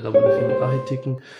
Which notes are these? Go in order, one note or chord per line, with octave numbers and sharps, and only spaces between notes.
C#5
G4
C5
C5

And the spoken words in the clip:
Da wurde viel mit Archetypen,